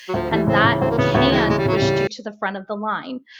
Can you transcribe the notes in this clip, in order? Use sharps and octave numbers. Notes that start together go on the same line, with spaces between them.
F#3
D2 F3
E3 G3
C#3 C4
C#3
D2 C4
A#3
C#3 B3
D2 B3
E3 G#3
C#3 G#3
G3
C#3 F#3
G3
C#3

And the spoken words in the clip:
And that can push you to the front of the line.